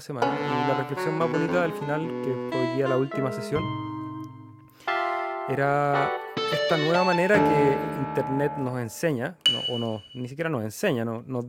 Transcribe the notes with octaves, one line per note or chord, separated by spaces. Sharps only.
D3 B3 C#4
F#3
B2
D3
F2
G#3
D4
B2
E4
F4
G#3 A#4 E5
A2 C3 D#4 C6
F4 G4 E5 F5 A5 C6
F#4 G4 A4 B4 D5 F#5
A4
D5
F#4
A5
D#2 A3 D4
F#7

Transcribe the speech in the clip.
semana. Y la reflexión más bonita al final, que fue hoy día la última sesión, era esta nueva manera que Internet nos enseña, o no, ni siquiera nos enseña, no, nos